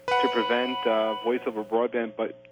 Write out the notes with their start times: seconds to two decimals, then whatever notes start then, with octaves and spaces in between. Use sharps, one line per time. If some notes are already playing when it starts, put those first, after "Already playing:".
0.08 B4 F#5 B5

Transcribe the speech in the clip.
to prevent uh, voice over broadband, but